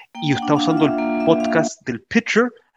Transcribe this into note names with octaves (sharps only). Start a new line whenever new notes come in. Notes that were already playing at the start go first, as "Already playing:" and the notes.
A#3 G5
G5
F#5
D4
F5
F4
E5
A#3
E5
A#3
F5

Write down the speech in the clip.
y está usando el podcast del pitcher